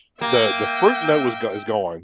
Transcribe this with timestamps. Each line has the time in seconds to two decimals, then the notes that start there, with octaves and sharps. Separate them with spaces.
0.21 A#3 E5 G5